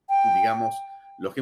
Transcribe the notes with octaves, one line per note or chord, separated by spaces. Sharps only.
G5